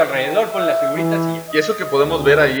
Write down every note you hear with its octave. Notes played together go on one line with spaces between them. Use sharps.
D#3
E5
E3
D#5
D2